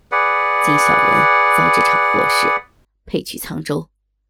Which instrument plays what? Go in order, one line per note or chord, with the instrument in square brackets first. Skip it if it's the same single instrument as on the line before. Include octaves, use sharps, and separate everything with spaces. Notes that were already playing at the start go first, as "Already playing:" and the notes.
[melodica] G#4 B4 D5 F#5